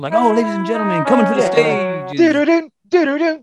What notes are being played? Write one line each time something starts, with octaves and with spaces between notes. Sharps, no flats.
E4
E4
D#4
C#4
F#3
F#3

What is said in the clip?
Like, oh, ladies and gentlemen, coming to the Yeah, like, stage. and- Do-do-do, do-do-do.